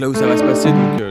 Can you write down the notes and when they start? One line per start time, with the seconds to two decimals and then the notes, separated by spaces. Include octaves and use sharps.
0.14 A3 D#4
0.39 D4 G4
0.65 D3 G3